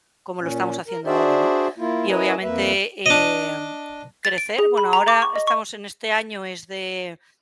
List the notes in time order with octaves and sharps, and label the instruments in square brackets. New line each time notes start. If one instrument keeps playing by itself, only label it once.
[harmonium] A#2 C#4
A#4
D4 F#4 G#4 C5 D5 E5
A#3 E4 F4
C#4 E4 A#4 B4 D#5 G#5
F2 A#3 B4 E5
[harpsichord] D4 D#5
[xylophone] A6
D7
G#4
B5
A#5
D6
C#6
D#5
C#6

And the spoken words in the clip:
como lo estamos haciendo ahora, ¿no? Y obviamente eh, crecer. Bueno, ahora estamos en este año, es de